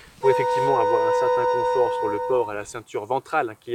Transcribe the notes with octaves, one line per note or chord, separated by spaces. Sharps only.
B4 A#5